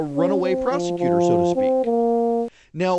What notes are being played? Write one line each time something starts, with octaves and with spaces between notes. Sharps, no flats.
C#4
C4
F3
F3
C4
A#3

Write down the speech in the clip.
runaway prosecutor, so to speak. Now,